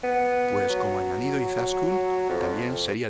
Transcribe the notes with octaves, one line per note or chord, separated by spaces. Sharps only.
B3
F#3
F2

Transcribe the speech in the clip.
Pues como añadido Izaskun, también sería